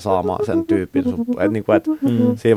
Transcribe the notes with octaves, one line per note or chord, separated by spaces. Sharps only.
A#4
G#4
G#4
E4
E4
C#4
B3
A#3
B3
D#4
E4
D#4
C#4
B3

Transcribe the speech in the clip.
saamaan sen tyypin. Et niinku, et Mm. siinä